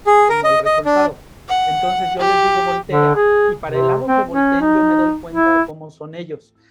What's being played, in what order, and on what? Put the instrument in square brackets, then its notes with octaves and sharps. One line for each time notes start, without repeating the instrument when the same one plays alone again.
[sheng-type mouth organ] G#4
A#4
D#5
D#5
D4
[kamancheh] F#5
G4
[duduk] D3
G#4
C3
C4
C#4
D#4
E4